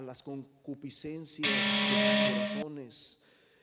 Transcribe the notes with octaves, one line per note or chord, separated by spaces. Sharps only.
C#3 G3 G#3
D#5